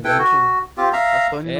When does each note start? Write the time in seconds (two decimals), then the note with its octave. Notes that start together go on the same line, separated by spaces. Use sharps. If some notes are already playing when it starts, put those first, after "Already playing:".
0.04 E4 A4 B4 G5
0.19 F#4
0.77 C4 F4 G4
0.93 E5 F5 A#5